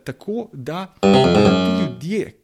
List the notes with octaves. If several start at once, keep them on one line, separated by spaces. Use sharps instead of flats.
G2
C3
F2
G#2
F#2